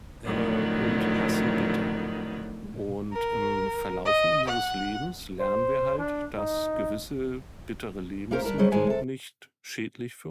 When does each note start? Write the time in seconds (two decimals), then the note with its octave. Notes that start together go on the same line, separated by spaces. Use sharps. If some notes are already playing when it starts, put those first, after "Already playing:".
0.25 F2 A2 D3 D#3 F#3 B3
3.13 A#4
4.05 D#5
4.48 F#5
5.40 C5
5.98 D4
6.37 D#4
8.31 A#3 C#4 G4 A#4 C5
8.44 G2 A#4 B4 A5
8.58 F#3 G3 C#4 G#4 C5 D#5
8.71 G#2 G#3 C#5 G#5 A5
8.87 C3 A4